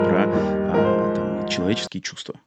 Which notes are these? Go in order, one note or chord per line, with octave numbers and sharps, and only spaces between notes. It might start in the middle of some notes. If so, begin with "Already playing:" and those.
Already playing: G2 F3 G#3 A#4
D#2 D#3 G3
G#2 F3 G#3 A#4
C5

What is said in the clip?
про, а, там, человеческие чувства.